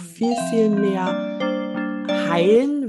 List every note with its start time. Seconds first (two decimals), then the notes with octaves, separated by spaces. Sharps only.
0.23 G5
0.31 F5
0.37 F3 C4 E5
0.73 F3 C4
1.07 G3 A#3 D4 D5
1.40 G3 A#3 D4 C5
1.74 G3 A#3 D4
2.09 G3 A#3 D4 D5